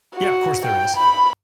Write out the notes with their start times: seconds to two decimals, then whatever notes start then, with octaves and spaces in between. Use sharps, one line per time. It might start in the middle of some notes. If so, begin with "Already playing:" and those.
0.16 F#4
0.66 G5
0.97 B5